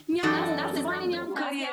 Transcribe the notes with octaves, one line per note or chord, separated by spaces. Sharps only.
F#2 E3 D#4 F#4 A4 D5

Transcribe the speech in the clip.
Нямам образование, нямам кариера.